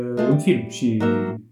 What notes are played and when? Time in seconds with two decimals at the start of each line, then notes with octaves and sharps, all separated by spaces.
0.17 G#3 A3 F4
0.31 G3
1.00 F#3 A#3 E5